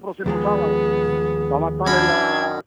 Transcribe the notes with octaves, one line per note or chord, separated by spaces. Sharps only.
D#2 F3 G#3 B3 G#4
F#2 D4 B5 G#6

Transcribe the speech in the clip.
próximo sábado. Vamos a estar en la